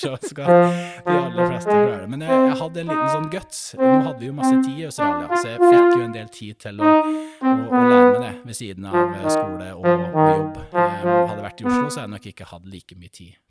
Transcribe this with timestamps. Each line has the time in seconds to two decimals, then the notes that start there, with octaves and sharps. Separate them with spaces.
0.46 F3
1.07 F3
1.37 F3
1.67 G#3
2.28 C4
2.88 D#4
3.79 C4
4.40 C4
4.99 D4
5.30 F4
5.60 F4
6.81 D#4
7.42 C4
7.71 B3
8.93 F3
9.23 D#3
9.83 F3
10.13 D#3
10.74 F3
11.04 F3
11.65 B3